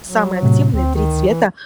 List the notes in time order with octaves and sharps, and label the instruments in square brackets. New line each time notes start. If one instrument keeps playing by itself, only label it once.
[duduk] F#3
[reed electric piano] A2 C3
[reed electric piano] D2 [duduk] C4
[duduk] D#3
E3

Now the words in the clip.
самые активные три цвета.